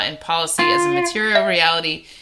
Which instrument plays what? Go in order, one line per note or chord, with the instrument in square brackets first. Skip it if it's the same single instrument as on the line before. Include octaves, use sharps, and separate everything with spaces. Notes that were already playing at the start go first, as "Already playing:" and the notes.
Already playing: [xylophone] D#5
[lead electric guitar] F4
[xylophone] E5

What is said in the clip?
and policy as a material reality